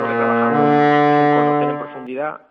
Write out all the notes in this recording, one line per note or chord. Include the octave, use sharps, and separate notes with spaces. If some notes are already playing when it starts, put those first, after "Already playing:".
Already playing: A#2
D3